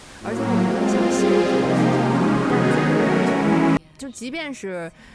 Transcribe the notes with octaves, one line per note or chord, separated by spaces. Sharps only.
A2 F#3 A#3
G#3 C4 F4
G3 C4 F4 G#4
C3 F3 A#3 D#4 G4
C3 F3 G#3 C#4
D#3 F#3 B3 D#4 G#4
A3 C#4 F#4 A#4
E3 G#3 C#4 E4